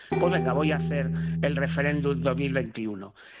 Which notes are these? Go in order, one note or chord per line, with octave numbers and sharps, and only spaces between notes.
E2 F#4 G4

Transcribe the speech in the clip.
pues venga, voy a hacer el referéndum 2021